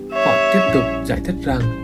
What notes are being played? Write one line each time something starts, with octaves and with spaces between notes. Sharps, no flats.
C#5 E5